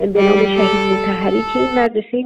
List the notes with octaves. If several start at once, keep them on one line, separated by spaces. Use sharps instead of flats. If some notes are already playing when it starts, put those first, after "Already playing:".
G3
A4
A4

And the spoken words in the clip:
به نام شهید متحری که این مدرسه